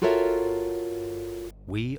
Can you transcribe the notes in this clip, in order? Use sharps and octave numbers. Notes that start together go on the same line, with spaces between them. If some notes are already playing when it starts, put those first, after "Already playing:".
F4 F#4 A4 A#4 C#5 E5